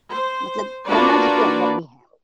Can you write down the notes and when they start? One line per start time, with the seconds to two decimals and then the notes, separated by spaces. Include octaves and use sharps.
0.13 C5
0.86 A#3 D4 F4 F#4 B4 D5